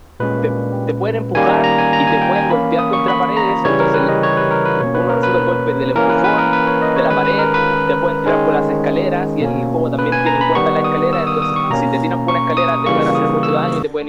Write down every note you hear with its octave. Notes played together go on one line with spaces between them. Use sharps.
A#2 G#3 C#4 B4
D#3 G3 A#3 C#4 G#5
A#5
A#5
G#5
A#5
G#5
G5
G#5
E3 A#3 C#4 B5
D#6
C#6
B5
A#5
C#3 E3 G3 C#5
A#4
B4
D#5
C#5
B4
A#4
B4
B2 A#3 C#4 C#5
B4
A#4
B4
E3 A#3 C#4 A#4
B4
B4
A#4
B4
C#5
D#5
C#5
D#3 G#3 C#4 B4
B4
A#4
B4
D#3 G#3 C#4
B2 A#3 C#4
B4
G#5
A#5
B5
D#3 G3 B3 C#6
D#6
E6
D#6
D#6
C#6
B2 A#3 C#4 A#5
C#6
D#6
C#3 E3 G3 A#3 C#6
D#6
E6